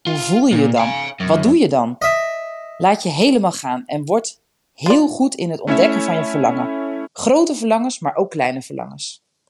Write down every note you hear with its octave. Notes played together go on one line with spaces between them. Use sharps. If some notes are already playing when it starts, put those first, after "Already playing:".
F4
A#2
F5 G#5
F#2
D#5 E5
F4 D5
A3 C#4 E4 C#5 E5